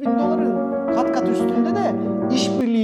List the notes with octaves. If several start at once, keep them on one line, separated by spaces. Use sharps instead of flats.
A#3
F#3
A#3
C#4
C#4
E4
E4
F#3
A#3
A#3
A2
G3
G3
A2
G3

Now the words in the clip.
bin doların kat kat üstünde de işbirliği